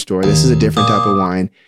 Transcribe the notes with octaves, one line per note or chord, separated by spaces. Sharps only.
D#2
A#2 D6 D#6